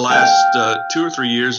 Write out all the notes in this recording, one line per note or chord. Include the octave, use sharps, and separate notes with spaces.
F5 G5